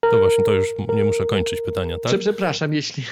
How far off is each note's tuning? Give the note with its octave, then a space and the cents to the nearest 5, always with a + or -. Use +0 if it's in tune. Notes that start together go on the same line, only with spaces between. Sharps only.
A#4 -10
A#4 -10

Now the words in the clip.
To właśnie, to już nie muszę kończyć pytania, tak? Przepraszam, jeśli,